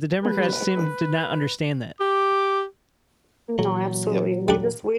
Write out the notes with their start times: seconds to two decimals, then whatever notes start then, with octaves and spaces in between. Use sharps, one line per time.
0.24 B4
2.00 G4 D6
3.59 A#2 E3 F#3
4.48 G3 D4